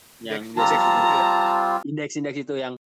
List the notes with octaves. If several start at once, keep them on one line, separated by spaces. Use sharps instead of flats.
G3 C4 F4 A5 A#5